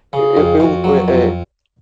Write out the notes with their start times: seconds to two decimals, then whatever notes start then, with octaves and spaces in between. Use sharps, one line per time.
0.13 C#3 G#4
0.37 F2
0.60 F2 F#4
0.84 F#3
1.08 F2 F4